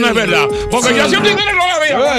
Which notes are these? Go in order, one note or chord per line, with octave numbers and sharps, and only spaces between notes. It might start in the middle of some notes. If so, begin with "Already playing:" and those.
G#3 G#4
A2 D#3 E5 E6
B1
G#2 D3 G#3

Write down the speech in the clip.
no es verdad. Porque Sí. yo siempre no la veía.